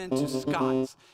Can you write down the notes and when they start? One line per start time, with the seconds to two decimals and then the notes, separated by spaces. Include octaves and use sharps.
0.11 C3
0.20 D3
0.33 C3
0.47 D3
0.60 C3